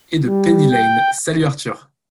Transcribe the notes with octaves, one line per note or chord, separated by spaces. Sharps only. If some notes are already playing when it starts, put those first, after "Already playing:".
G3
G5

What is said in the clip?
et de Penny Lane. Salut Arthur.